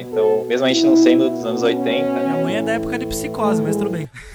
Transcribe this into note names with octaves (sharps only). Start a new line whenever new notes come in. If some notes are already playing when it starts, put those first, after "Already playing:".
Already playing: B2
A4
B2 E4
C#4
A2 E3
A3
G#3